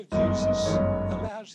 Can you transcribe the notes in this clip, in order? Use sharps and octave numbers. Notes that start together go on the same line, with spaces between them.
G1 F#2 D#3 G#3 D#5
D#5
G1 F#2 D#3 G#3 C#5